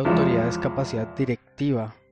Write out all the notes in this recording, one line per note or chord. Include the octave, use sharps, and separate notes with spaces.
E2 C#3 F3 G#3